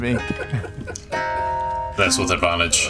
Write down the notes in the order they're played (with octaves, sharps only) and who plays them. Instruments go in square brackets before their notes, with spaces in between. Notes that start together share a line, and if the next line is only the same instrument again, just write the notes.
[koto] D#4 G#4
[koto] E4 F#4 [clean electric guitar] C5 D#5 E5 [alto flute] A#5
[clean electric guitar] C4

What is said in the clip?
hit me. That's with advantage.